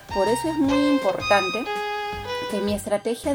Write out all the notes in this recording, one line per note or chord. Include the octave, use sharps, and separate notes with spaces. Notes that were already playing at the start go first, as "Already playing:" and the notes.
A#5
C5
D#6
G#4
B4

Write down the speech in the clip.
Por eso es muy importante que mi estrategia